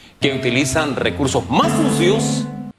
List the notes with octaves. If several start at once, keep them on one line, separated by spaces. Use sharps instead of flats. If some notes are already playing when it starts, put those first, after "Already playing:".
C3
F2
D3 G#3 A3 B3 C4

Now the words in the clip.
que utilizan recursos más sucios